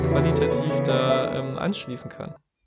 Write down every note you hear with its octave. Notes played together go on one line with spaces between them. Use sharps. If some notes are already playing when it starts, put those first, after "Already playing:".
Already playing: E2 C#3 E3 F#4 G4
E4
F#4
A4
B4
C#3 E3 B3 C#5
C#5
D5
E5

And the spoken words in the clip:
qualitativ da ähm, anschließen kann.